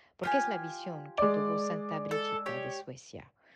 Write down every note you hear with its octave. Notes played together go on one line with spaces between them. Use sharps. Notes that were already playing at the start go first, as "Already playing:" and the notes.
F4 G4 G#5
G#3 D5
A4
G4 C#5